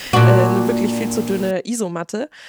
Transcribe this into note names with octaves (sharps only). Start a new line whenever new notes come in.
A#2 D4 F#4